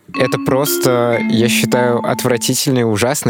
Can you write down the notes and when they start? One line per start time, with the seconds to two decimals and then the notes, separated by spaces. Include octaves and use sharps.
0.14 C#4
0.66 F4
1.13 A3
1.72 A5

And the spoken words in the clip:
это просто, я считаю, отвратительно и ужасно.